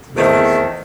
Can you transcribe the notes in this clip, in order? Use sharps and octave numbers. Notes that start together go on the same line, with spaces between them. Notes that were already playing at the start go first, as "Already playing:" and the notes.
E2 D#3 A3 C4